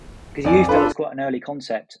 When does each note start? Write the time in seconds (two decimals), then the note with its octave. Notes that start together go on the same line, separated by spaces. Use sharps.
0.45 F2 D5 G#5
0.69 D4 F4 A4 B4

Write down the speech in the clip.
because UFill is quite an early concept.